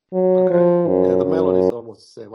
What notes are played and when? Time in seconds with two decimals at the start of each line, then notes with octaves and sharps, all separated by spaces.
0.13 F#3
0.50 F3
0.88 F#2
1.25 F#2